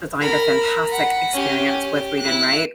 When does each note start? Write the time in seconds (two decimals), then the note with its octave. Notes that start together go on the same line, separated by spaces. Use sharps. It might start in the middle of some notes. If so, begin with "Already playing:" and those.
0.20 A#4 B5
0.89 F#5 B5
1.32 C#4 G4
1.66 G4
2.20 E4 F#6